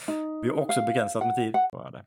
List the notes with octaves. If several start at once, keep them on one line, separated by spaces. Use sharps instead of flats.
D#4
F5
F#5
F#5